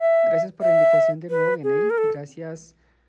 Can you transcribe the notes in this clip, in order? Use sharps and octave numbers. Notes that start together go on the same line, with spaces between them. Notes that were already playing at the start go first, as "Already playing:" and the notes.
Already playing: E5
E5
B4
G#4
A#4
A4